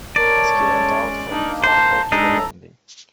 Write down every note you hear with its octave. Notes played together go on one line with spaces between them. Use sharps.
A3 A#4 C#5 D5 A5
G#3 C#4
A#3 D4 D#4
C5 A5 A#5
G#3 D4 D#4 A4 A#5